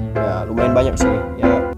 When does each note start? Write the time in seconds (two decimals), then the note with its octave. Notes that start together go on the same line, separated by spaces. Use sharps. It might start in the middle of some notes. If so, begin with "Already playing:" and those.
Already playing: A2
0.15 F4 G#4 C5 E5
0.58 G#2 F4 G#4 C5 E5
0.79 F2
0.93 F2
1.00 E2 C4 F4 B4 F5
1.43 F2 C4 F4 B4 F5